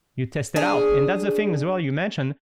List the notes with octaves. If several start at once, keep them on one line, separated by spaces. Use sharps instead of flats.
D4 G#4